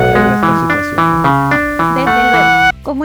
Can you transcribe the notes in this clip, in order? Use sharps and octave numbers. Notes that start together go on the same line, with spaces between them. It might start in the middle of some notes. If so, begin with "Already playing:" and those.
Already playing: B1 F#5
G#3
E3
D4
E3
C#3
D4
E3
A3 F#5
E3